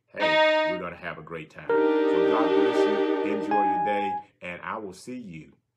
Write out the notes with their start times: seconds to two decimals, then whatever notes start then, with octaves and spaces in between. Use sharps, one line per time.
0.20 D#4
1.70 D4 D#4 G4 A#4
3.51 G#5